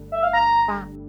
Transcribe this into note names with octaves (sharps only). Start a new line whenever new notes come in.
E5
F5
A#5